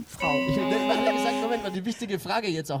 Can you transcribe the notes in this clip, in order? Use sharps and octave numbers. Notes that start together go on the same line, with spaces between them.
C4 C#5 B5
G#3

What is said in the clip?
Frau. Ich, hat er gesagt, Moment mal, die wichtige Frage jetzt auch.